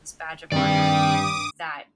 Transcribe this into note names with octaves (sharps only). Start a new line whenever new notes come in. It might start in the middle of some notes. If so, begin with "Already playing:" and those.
G2 D#3 C4 D5 G5 D6 D#6